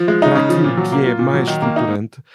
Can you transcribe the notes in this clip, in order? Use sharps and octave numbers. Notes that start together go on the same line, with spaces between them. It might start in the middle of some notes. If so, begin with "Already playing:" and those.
Already playing: F3
G#3
D#4
C#3
F3
A#2
F#3
A#3
F4
A#2
F#3
D#3
A#3
D#4